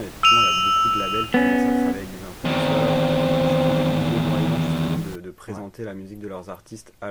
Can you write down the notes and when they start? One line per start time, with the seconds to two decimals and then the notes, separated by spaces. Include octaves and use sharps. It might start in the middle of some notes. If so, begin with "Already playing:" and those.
0.23 E6 D#7 F7
1.34 B3 C#4
2.45 E2 D#3 C4